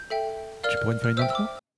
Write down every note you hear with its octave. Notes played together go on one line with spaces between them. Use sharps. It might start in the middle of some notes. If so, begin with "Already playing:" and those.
Already playing: G6
A4 E5 G5
A#4 D5 F5 F6
F6
F6
C5 E5 G5 E6
E6
D6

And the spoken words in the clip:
Tu pourrais me faire une intro?